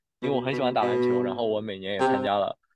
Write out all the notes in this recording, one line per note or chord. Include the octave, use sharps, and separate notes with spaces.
B2
B2
B2
C3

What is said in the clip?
因为我很喜欢打篮球，然后我每年也参加了